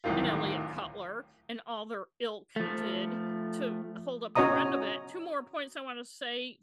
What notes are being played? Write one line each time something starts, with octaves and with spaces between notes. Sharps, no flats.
D1 C2 A2 D#3 F#3 F4
F3 A3
C#4 F#4 C#5 D#5 A#5 D#6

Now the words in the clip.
and Eliot Cutler and all their ilk did to hold up their end of it. Two more points I want to say.